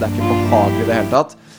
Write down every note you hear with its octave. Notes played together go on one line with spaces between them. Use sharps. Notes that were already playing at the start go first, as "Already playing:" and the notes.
Already playing: G2 F3 A#3 D4
F4
E4 G4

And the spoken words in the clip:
Det er ikke behagelig i det hele tatt.